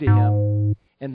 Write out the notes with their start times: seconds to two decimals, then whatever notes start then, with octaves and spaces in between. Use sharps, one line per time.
0.07 G#2